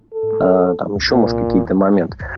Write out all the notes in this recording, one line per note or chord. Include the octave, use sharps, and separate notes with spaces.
A4
A#2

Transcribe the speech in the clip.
там еще, может, какие-то моменты.